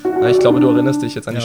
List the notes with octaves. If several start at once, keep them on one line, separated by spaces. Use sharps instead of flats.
F#4
F#4
D5
G4
D4